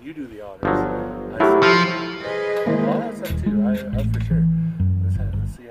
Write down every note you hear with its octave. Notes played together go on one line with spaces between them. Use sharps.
G1 F3 F#3
F#3 A3 E4 G4 A#4
F3 A4
G#4 B4 C5 D#5
D#3 G#3 A#3 E4 C5
D#1
G#3
A1
E3
F#2
G1
G1